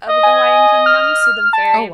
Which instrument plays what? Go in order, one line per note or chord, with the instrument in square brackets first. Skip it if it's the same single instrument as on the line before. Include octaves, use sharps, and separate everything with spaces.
[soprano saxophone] D#5
[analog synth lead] G#5
F6
A5